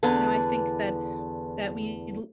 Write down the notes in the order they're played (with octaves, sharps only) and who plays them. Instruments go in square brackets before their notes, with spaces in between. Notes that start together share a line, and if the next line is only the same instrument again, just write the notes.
[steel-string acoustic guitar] E2 D3 B4 A5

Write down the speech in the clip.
You know, I think that that we